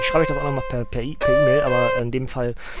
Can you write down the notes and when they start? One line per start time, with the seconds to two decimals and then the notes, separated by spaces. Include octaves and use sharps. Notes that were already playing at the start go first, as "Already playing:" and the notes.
Already playing: C5
1.21 D5
1.69 C5